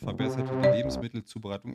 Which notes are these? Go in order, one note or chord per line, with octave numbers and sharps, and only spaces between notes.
F#1
C3
D5
C2